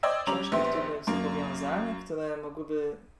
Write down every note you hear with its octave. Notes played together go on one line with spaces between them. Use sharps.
C5 D5 D#5 G5 E6 G#6
G3 C#4 A#5 D6 F7 F#7
A#1 B3 C4 G4 E5 C6
F#2 A#3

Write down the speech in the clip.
ciężkich, trudnych zobowiązań, które mogłyby